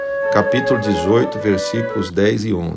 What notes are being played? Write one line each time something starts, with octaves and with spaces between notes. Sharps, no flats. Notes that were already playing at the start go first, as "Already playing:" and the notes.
Already playing: C#5
A4
G#4
G#4 B4
C#5
D5
A4 C#5
D5
D5
B4
D5
C#5
A4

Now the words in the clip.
capítulo 18, versículos 10 e 11.